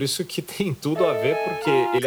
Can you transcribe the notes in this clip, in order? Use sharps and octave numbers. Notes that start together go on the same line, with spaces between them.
A4 D#5 E5
G#5
F4 F5 G#5 A#5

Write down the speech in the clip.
isso que tem tudo a ver, porque ele